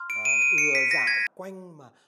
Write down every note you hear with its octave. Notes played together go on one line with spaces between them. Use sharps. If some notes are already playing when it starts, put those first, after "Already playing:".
Already playing: C6 F6
D7
D#7
D7
C#7
B6
A#6
G#6